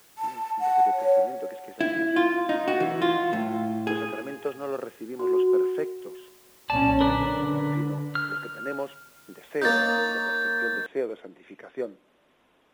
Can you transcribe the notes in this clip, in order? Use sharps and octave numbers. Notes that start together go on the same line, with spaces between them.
A5
F#5
C#5
E4
F4
D#4
F#4
E3
F4
A2
G#4
F#4
B1 A#2 C#4 D5 A5
D3 A#4 B4 D5
F6
A#3 C#4 D#4 G6 A6